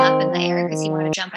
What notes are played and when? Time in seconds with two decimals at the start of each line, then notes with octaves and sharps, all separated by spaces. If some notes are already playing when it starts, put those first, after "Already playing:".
Already playing: D#3 C4
0.31 F3
0.69 D#3